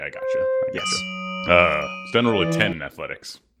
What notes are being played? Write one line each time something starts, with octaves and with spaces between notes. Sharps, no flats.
C5
F#3 D#6 D7 F#7
D#7
E3 D5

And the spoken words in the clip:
I gotcha. I gotcha. Yes. Uh, it's done a roll of ten in athletics,